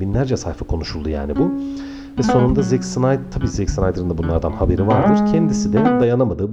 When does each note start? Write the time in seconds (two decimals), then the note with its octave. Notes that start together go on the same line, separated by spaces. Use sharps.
0.13 D4
1.36 C#4
2.17 B3
2.23 A3
2.29 B3
2.39 G#3
2.49 G#3
2.58 F#3
3.41 E3
3.54 E3
3.68 D3
3.82 E3
4.23 D3
4.35 C#3
4.49 A2
4.63 A2
4.77 G#2
4.90 B2
5.04 G#3
5.76 A3
5.85 B3